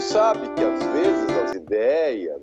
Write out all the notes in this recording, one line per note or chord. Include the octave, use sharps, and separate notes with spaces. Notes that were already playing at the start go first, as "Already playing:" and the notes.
Already playing: F4 G4
D4
D4
C4 E4
D4 F4
E4 G4
D4 F4